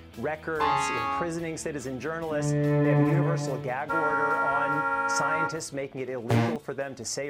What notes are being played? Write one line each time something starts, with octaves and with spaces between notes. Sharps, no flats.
C#4 G#4 C#5 A5 C6
D3
C#4 A#4
A#2 A#3